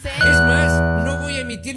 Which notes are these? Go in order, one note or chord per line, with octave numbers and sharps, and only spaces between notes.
E2 F#6